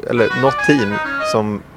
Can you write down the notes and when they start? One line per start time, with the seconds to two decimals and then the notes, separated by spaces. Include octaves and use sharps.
0.17 B4
0.30 F#4
0.44 D5
0.58 G#5
0.78 B4
0.91 D#4
1.04 C#4
1.19 D#5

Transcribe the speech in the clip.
eller något team som